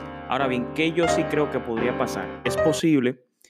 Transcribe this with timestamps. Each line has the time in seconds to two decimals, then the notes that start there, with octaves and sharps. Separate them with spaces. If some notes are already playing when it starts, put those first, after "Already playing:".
Already playing: D#2 D3 C4
0.39 D#2 D3 G3 C4
1.03 F5
1.07 D#2 D3 G3 C4 D#5
1.77 D#2 D3 G3 C4
2.44 F2 C3 G3 C4 D5
2.58 D#5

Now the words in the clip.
Ahora bien, ¿qué yo sí creo que podría pasar? Es posible